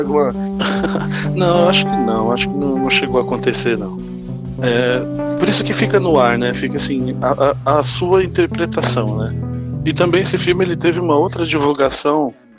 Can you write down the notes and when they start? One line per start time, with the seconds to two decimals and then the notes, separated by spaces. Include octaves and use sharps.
0.04 G3
0.35 G3
0.65 G3
0.95 D3
1.25 D3
1.55 G3
1.86 G4
2.16 C3
2.47 F#3
2.76 G4
3.06 C3
3.37 C3
3.68 F#3
3.98 B3
4.28 C3
4.59 C3
4.89 D4
5.19 D4
5.49 C3
5.79 C3
6.10 G3
6.40 B3
6.70 B3
7.01 C3
7.31 B2
7.61 B2
7.92 E2
8.22 E2
8.51 A3
8.82 B2
9.13 E2
9.43 B3
9.73 D3
10.03 B3
10.34 F#3
10.64 B3
10.94 B2
11.24 E2